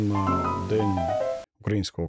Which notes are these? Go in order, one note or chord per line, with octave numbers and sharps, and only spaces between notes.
A5 C6
F#1 F#2 F#3 C6 E6
B5 D#6
G5 B5
E5 G5
D#5 F#5
C5 E5